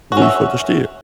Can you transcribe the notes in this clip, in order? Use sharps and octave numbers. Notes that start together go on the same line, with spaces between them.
C#4 F#4 E5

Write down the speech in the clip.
wo ich heute stehe.